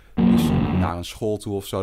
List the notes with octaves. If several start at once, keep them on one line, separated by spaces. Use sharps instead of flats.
B1 F#3 A#3
E2 G2 A#2
F#1 F#2
D2
F#2